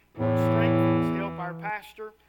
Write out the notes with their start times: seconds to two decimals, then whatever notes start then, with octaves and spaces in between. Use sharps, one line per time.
0.20 E2 A2 E3